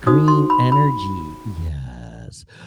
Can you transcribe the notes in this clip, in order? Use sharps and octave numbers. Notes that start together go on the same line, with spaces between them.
D#4 F#4 C5 D#6
C6
B5
B5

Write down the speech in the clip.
green energy. Yes.